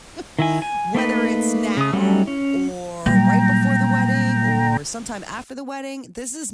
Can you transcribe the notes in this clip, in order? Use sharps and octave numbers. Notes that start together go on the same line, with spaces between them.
D#3 E4 G#5
G#5
A3 A#3 D#4 B4
C#3 D#6
F#3 G3 A3 C#4
C#4
A#2 F#3 G3 G5 A#5